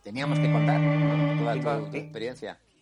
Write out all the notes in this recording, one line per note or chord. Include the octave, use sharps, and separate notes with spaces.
D#3 D4